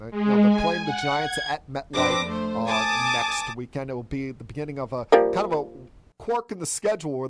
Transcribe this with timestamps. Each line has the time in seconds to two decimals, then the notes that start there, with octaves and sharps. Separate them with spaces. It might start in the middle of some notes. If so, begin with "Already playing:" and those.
0.11 G#3
0.48 G#5
0.84 F#5
1.17 G#6
1.94 F2 C4 D4 B4 D6 A#6
2.25 A3 C5
2.67 G#5 A5 D6 D#6
5.12 F3 G3 A#3